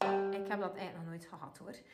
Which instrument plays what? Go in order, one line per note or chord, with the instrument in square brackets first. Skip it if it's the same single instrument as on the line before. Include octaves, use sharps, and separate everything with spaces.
[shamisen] G3